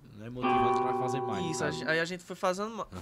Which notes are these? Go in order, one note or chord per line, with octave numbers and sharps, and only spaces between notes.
B2 G4